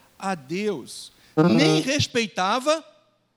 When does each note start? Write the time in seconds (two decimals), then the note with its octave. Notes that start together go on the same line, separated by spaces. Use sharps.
1.38 D#3
1.43 F3
1.49 A2
1.54 E3
1.60 D#3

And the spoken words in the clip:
a Deus, nem respeitava